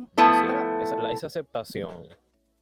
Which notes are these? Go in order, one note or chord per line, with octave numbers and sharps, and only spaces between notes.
F3 A3 B3 E4 A4